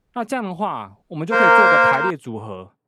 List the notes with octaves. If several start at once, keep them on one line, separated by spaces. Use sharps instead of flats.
A#3 A#4 C5